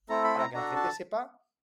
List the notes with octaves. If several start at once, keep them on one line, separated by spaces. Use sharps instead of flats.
A3 C4 E4 A4 A#5
B5
A#5
D4 F#4 A4 A#5
A5